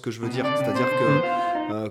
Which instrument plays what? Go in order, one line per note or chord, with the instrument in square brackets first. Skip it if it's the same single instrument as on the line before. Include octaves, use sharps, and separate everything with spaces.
[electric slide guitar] B2
C3
[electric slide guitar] D3 [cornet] D5
[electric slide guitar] C3
[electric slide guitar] B2 [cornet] C5
[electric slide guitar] D3
B3
F4
F4
D#4